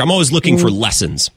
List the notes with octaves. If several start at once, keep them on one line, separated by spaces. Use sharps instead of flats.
F3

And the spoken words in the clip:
I'm always looking for lessons.